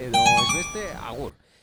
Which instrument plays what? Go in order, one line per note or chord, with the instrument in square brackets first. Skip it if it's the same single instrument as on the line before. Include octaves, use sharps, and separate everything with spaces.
[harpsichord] G5
G#5
C#6
D6